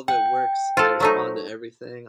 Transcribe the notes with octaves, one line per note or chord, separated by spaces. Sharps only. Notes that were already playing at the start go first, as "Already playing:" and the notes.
F#5 G5
F4 A4 C5
F#3 A3 D#4